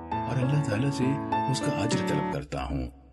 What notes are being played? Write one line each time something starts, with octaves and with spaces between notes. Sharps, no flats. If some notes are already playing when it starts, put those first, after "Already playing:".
Already playing: E2
A2 A5
C#4
C#4
A2
A2 A5
D4
F#3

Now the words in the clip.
اور اللہ تعالیٰ سے اس کا عجر طلب کرتا ہوں۔